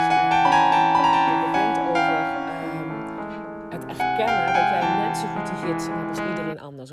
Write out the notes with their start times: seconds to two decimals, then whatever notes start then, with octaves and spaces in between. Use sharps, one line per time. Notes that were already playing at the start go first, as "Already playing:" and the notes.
Already playing: E3 F#5 G#5
0.10 F#5 G#5
0.17 E3
0.31 G5 A5
0.45 C#4 B5
0.52 G#5 A#5
0.72 E3 G5 A5
0.95 B5
0.99 C#4 A#5
1.13 G5 A5
1.27 E3
1.54 C#4 F#5 G#5
1.81 C#4
1.95 F5 G5
2.08 C#4
2.36 C#4
2.63 E3
2.90 A3
3.18 G#3
3.45 G#3
3.72 C3
4.00 C3 F#5 G#5
4.27 C3 F5 G5
4.48 G5
4.54 G#3 F#5 G#5
4.81 E3 G5 A5
5.09 E3
5.36 G#3
5.63 E3
5.91 G#3
6.18 G#3